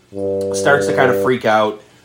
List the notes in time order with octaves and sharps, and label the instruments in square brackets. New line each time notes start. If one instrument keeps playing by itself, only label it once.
[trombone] G2